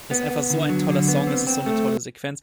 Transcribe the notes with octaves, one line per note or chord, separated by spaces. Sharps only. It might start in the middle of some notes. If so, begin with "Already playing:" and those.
B3
B3
D3
F#3
D3
B3
C4
C4
A3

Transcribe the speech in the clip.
Es ist einfach so ein toller Song. Es ist so eine tolle Sequenz.